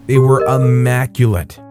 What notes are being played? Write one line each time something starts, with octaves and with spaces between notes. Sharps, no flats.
G4
A#4 D#5
A4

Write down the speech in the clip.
They were immaculate.